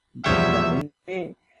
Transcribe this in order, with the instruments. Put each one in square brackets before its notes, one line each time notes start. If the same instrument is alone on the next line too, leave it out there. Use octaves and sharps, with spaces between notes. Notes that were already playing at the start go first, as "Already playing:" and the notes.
[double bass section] E2 [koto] C3 C#5 F#5 [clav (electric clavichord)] F3 G3 G5 [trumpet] E5